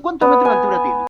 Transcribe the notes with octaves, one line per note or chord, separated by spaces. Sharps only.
B3
G#5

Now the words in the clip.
¿Cuántos metros de altura tiene?